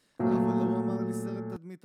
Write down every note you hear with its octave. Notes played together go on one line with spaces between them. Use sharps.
A#2 F#3 A3